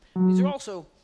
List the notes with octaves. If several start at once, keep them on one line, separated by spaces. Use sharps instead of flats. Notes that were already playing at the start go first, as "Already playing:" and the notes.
F#3